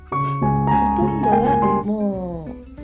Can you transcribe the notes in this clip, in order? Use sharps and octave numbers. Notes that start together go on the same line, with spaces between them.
C#3 C#6
C#2 G#5
A#5
C#2 G#5
C#2
G#5
A#3 G5
G#5
G3 C6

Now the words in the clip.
ほとんどがも